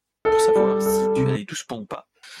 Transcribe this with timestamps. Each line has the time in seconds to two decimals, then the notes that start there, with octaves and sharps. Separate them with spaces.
0.25 A4
0.55 G3
0.86 A4
1.16 C3